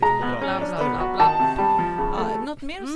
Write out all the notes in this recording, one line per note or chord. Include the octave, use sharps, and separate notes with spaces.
G#3 A#5
B2
C#4
D4
B3
F#4
D#3 A5
C3
G3
F3
C#3
A3